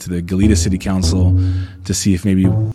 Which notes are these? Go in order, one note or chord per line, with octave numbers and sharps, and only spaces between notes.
E2
E2
F#2
A2